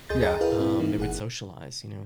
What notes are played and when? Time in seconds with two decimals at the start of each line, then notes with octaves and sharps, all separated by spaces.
0.09 D2 G#4 D#5 C6 G6 A6
0.22 G#4 D#5 G5 A5 A#5
0.41 E4 G#4 A#4 B4 D5 F5
0.58 A#2 C4 E4
0.79 E3 A#3 D#4
0.98 G1 G#4 F#5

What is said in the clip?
Yeah. Um, they would socialize, you know.